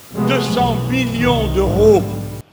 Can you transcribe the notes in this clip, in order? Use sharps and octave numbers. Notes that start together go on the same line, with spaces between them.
C3 F3 F#3 G#3 A3 B3
B1 F#2 B2 E3
C2 D#3
B1 G#2 D3 F3
G3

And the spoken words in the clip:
200 millions d'euros